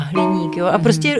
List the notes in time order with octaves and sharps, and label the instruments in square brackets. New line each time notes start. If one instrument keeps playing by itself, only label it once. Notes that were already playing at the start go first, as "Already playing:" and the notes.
[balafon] D#4 F#4 C#5 E5 A5 A#5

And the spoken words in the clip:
hliník, jo. A Mhm. prostě